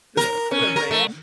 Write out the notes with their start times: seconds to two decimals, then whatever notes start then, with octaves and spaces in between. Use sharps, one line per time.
0.17 A#4
0.51 C#4
0.76 A#4
0.91 A3